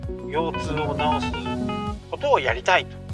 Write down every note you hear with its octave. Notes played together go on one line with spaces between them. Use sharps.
F#3
F#3
F#3
F2 B4
D3
A#4
F2
E2 A4
G#4
E2
A4
E2 A#4
B2 A4
G#3
G#4